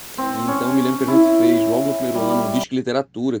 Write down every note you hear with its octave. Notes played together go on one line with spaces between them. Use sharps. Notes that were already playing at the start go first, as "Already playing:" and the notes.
C4
C#4
E4
G3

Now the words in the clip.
E então, me lembro que a gente fez, logo no primeiro ano, um disco literatura,